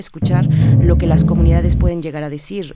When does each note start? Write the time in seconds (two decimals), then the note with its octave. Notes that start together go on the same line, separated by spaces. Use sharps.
0.22 G#2 C3 D#3
0.60 A2 C3 B3 C#4
0.80 D2
1.04 D3 E3 G3 G#3
1.38 G#1 C#2
1.52 A#1 D#2